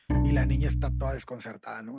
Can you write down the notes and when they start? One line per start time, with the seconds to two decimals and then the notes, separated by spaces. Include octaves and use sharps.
0.10 B1 D4